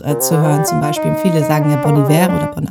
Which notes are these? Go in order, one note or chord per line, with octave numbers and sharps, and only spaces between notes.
A#2
C3
D3
F3
G3
F4
F4
D#4
D#4
D4
A#3
G#3
G3
F3
D4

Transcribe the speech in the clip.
äh, zu hören zum Beispiel. Viele sagen ja Bon Iver oder Bon